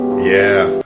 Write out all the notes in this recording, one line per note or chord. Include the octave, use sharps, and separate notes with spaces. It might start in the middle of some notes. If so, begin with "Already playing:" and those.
Already playing: B2 G#3 C#4 G4
G2 F4
E3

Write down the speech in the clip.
yeah,